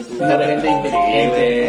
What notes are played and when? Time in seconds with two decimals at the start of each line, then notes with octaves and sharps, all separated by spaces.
0.19 C5 F5 F#6
0.66 C#5 G5 A5 E7
0.93 F5 C6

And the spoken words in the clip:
tu Una prenda inteligente.